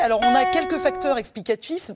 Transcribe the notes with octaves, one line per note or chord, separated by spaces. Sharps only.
F#4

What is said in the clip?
Alors, on a quelques facteurs explicatifs.